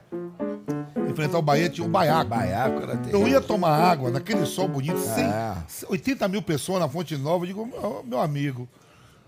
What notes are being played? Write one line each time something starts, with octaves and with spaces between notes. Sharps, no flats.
F3
G#3 D4
D3
F3 G#3 B3
F#3
A3 C#4
A2
F#3 B3
B2
A3 D4 F#4
B2
F#3 C#4 F4 G#4
F3
A3 F4 G#4
F3
G#3 D4 F#4
D3
F#3 C#4 G#4
D3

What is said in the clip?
enfrentar o Bahia, tinha um baiaco. Baiaco era terrível. Eu ia tomar água naquele sol bonito, É. 100, 80 mil pessoas na Fonte Nova. Eu digo, meu, meu amigo,